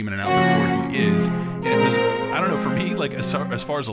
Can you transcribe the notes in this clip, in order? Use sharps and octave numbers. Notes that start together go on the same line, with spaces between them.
C#3 F3 A#3 C#4 F#4
C3 F3 G#3
A#2 G#3 C4 A#4
F3 G#3 C4
C3 F#3 C4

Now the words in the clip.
him in an outfit for, he is. And it was I don't know for me like as far, as far as a